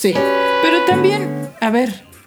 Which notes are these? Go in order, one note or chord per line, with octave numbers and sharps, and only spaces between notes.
C#4 F#4 G4 B4 D5
D3 A3 B3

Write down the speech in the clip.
Sí, pero también, a ver,